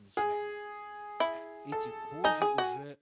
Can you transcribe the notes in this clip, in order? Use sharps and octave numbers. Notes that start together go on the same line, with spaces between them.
G#4
E4
A4
D#4 G#5
G#4
F#4